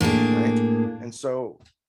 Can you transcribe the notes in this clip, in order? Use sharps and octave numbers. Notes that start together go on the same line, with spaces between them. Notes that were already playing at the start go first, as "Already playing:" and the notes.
A2 A#3 D4 G#4